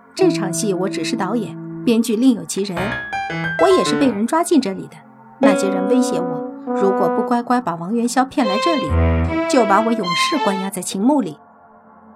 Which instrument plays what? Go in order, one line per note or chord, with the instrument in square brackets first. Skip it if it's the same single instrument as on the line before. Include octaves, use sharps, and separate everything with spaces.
[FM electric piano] E3 E4
[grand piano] B1
G#6
G5
E3
G6
E5
C6
D3
G#2
[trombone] B3 [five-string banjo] C#4
[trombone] B3
[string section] C5
E2
E4
C6
A4